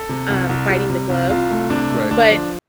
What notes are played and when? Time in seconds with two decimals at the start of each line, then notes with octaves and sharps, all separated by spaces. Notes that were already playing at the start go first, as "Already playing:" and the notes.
Already playing: A4
0.09 C3
0.30 C2
0.49 C2
0.70 G3
0.90 C3
1.10 C2
1.29 C2 F4
1.51 A3
1.70 C3 D4
1.90 A3
2.11 D2 D4
2.30 F3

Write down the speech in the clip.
um, biting the glove. right. But